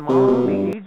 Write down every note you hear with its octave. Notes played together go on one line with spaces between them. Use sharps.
C3
B2
G2